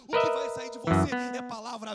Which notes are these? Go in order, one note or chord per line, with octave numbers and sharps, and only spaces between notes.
A#4 B4 D#5 E5
F#2 E3
B3